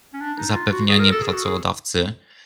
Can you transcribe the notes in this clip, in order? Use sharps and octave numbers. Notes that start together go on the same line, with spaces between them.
C#4
D4
D#4
F4
F#4
G#4
A#4
A4
G#4
F#4
G#4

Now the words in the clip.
zapewnianie pracodawcy,